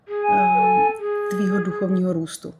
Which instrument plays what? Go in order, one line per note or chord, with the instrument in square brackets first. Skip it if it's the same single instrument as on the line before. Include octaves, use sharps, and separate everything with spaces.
[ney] G#4
[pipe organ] G#5
[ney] B4
A4
G#4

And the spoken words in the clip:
uh, tvýho duchovního růstu.